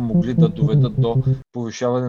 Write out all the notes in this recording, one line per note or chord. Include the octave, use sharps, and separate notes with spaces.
F3
E3
D3
D3
C3
C3
C3
C3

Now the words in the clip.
могли да доведат до повишаване